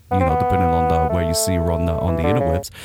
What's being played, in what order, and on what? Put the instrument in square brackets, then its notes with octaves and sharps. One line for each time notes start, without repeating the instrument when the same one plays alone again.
[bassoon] B3
C4
B3
A3
E3
D3
C#3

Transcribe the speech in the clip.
You know, depending on uh, where you see her on the on the interwebs.